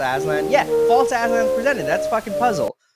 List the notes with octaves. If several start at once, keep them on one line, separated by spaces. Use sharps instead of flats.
D#2 D#3 G4
A#4
D2 D3 C5
D#5
G2 D3 D5